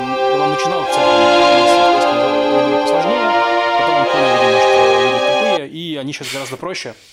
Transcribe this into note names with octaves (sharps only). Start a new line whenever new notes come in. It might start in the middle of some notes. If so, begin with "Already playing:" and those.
Already playing: G4 C5 G5
D4 F4 C5 F5 G#5
D4 G#4 C5 G5
F4 A#4 D5 F5
G4 C5 D#5 G#5
C4 G4 D5 G#5